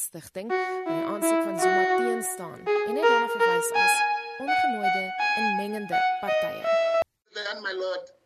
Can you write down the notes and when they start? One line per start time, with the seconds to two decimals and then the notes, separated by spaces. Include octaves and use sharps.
0.50 F#4
0.86 E4
1.22 E4
1.59 F#4
2.67 G#4
3.03 A#4
3.40 A#4
3.75 G#5
4.48 F#5
4.84 F#5
5.20 G#5
5.92 F#5
6.28 D#5
6.64 E5